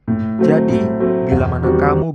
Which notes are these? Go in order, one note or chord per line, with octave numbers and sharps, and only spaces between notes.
A2
F#3 A3 C4
A2
F#3 A3 C4
E2
D#3 G3 C4 F#4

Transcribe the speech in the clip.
Jadi, bila mana kamu